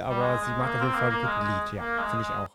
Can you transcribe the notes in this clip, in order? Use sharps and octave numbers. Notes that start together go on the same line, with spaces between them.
G3
G#3
G#3
A#3
C4
A#3
A#3
G#3
G#3
A#3
G#3
G#3